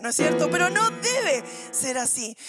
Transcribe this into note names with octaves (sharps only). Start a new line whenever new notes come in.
E3 F3 A#3 B3